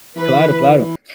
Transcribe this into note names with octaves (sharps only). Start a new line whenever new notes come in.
E3 B4
E3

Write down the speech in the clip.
Claro, claro.